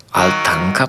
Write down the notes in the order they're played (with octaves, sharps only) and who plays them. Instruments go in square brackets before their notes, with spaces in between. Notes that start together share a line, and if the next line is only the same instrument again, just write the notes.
[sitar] D#3 F#3 A#3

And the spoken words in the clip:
altanka,